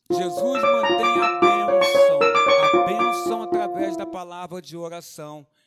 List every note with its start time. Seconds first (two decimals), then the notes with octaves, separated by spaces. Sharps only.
0.10 F4
0.37 C#5
0.55 E6
0.63 C#5 D6
0.83 A#5
0.90 F4
1.03 D6
1.16 F4
1.22 E6
1.42 F4 D6
1.68 C#5
1.81 C#6
1.95 C#5
2.21 A#4 E6
2.35 D6
2.46 C#5 C#6
2.63 D6
2.74 F4
2.99 F4 D6
3.26 F4
3.52 F4
3.79 E4